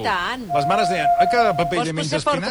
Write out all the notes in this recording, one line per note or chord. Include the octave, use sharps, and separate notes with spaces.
F5